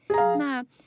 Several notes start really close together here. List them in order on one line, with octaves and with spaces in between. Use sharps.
G#4 A#5 F5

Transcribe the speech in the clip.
那